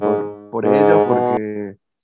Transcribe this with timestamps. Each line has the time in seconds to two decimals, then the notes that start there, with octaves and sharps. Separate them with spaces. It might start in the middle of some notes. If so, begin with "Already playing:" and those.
Already playing: G#2
0.64 G#2
1.06 B2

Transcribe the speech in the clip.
por, por ellos porque